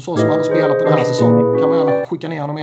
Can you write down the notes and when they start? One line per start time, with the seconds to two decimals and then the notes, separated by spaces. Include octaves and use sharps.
0.15 A2 D#4 G4 B4 D#5
0.49 D#3 G#4 C5 D#5
0.84 D#3 D4 G4 B4 D#5
1.18 A#2 E4 G#4 B4
1.53 C#4 F#4 B4
1.88 D5 G5